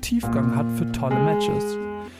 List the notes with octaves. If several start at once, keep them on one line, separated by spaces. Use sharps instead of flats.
A#2
G#3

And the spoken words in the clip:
Tiefgang hat für tolle Matches.